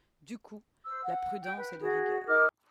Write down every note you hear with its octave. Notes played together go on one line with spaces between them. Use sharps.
C5 E6
F#5
G5
B4
F#4 G#4
D#4 A#4 D6 F6